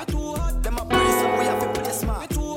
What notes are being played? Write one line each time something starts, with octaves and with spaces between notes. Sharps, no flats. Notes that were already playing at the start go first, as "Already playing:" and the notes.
G#2 A3 B3 F#4 G#4 F#5